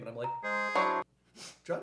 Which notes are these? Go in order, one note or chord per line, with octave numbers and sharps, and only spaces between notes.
A#5
G#3 G#4 C5
F#3 D4 E4 C5 D5 B5 C#6